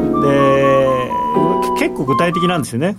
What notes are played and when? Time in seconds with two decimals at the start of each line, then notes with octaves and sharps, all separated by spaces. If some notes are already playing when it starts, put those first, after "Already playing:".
Already playing: D2 C#3 F3 A#3 D#4
0.14 D6
0.38 C#6
0.62 C#6
0.86 C6
1.10 B5
1.34 F#3 B3 E4 G4
2.08 C6
2.32 D6